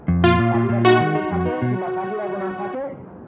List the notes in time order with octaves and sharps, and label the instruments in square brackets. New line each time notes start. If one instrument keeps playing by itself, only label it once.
[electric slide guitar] F2
[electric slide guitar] A#2 [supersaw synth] F4
[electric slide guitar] A#2
A#2
A#2
[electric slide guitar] D#4 [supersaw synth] F#4
[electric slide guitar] D#3
D#4
F2
D#4
B2